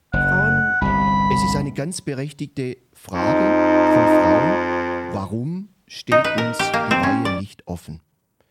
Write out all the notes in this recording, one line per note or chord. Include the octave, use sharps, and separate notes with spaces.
F#1 F#5
G1 C2 B5
F2 D#4
D#4
B4
A#4
G4
A#3
C4
C#4
D5